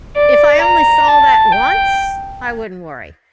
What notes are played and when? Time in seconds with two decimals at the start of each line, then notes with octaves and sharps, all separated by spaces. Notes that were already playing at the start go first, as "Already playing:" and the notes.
0.16 D5
0.61 A#5
1.08 A5
1.52 G5